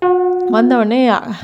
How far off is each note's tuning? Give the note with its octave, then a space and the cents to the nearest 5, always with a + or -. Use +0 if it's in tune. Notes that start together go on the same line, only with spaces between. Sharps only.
F#4 -45 F#5 +0